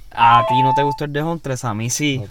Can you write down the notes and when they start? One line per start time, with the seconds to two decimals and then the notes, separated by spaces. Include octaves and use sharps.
0.21 A#5
0.30 C6
0.39 E5
0.48 A5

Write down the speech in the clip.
A ti no te gustó el de Huntress, a mí sí.